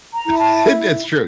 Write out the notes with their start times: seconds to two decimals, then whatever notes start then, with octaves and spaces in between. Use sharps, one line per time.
0.13 A#5
0.25 E4
0.38 A5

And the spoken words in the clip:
It, it's true.